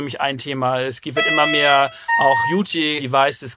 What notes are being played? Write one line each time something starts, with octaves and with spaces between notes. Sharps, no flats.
E5
A#5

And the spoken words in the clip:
mich ein Thema. Thema. Es wird immer mehr auch Beauty-Devices